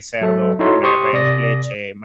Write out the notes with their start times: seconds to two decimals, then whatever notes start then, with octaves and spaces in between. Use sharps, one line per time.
0.21 F#3 A4 E5
0.59 D#4 E4 F#4 A4 C#5 C6
0.83 G4 C5 C6 C#6 D#6
1.13 C3 D5 D#6 A#6